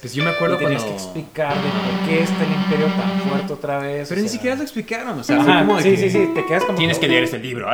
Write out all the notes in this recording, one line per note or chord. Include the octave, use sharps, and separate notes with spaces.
D5
F#3 G3
D4
G#4
B1
E4
F#4
B4
E3
E4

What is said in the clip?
Pues yo me acuerdo y tenías cuando- que explicar de Ajá. por qué está el imperio tan fuerte otra vez. Pero o ni siquiera lo explicaron. O sea, Ajá, fue como de sí, que sí, sí. Te quedas como. tienes que leer este libro.